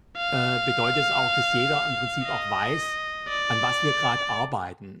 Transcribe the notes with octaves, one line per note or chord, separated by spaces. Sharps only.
F5
D#5
D5